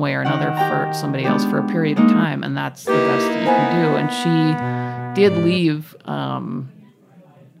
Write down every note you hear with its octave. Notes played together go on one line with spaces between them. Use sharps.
D#3 F#5
G4 G5 A#5
G#3 B3 D4 G4
G#3 A#3 D#4
A#3 D#4 E4 G4 B4
B3 C5 G#5
B2
G#2 C3 D5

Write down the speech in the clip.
way or another for somebody else for a period of time and that's the best that you can do. And she did leave um